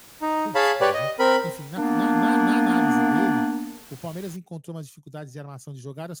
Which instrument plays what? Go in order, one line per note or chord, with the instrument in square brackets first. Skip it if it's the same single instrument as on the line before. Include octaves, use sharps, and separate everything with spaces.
[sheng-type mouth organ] D#4
G#4 C#5 F5 A5 B5
G4 B4 C#5 D5
D#5
C4 A#4 B5
[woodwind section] A#3 B3 D4